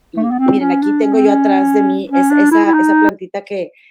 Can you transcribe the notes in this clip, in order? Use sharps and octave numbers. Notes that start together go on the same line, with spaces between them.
A3
A#3
B3
C4
C#4
D4
C#4
C4
C#4
C#4
D4
E4
E4
D#4